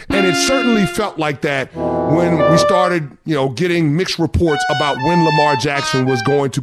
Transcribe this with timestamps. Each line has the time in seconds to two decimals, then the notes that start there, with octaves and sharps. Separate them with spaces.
0.10 C#4 F4 F5
1.74 F2 B2 E3
2.40 D5
4.48 F#5
4.98 A5
5.75 D#4
6.06 G5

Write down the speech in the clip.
And it certainly felt like that when we started, you know, getting mixed reports about when Lamar Jackson was going to